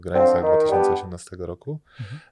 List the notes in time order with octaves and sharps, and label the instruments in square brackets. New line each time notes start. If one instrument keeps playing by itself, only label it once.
[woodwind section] D3 F3 C4
D#3
G3 B3 D4 G4